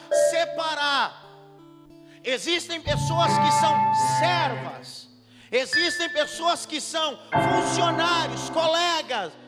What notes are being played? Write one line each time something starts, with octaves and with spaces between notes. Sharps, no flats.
D5 E5
A2 C#3 A5
G3
C3
A6
C2 C#4 F5 A5 G6 C7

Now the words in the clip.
separar. Existem pessoas que são servas, existem pessoas que são funcionários, colegas,